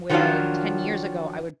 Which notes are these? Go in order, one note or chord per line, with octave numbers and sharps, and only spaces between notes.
D#3 F3 F#3 C#4 D4 F4